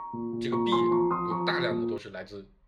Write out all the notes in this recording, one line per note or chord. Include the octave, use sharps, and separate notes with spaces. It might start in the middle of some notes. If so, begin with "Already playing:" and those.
Already playing: A#5 C#6
A#2
A#2
A#2 A#5 C#6
F3 G#5 C6
F3 A#5 C#6
F3 C6 D#6
F3 A#5 C#6
F3
A#2